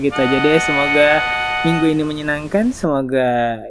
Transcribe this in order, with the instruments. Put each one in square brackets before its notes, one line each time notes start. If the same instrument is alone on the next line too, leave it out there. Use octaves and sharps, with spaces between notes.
[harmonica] D#5 F#5 A5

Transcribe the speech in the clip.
gitu aja deh. Semoga minggu ini menyenangkan. Semoga